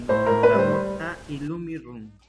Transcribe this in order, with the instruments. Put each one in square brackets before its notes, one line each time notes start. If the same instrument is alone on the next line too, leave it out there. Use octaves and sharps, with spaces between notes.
[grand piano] A2 C5
A2 A#4
B4
G3 C5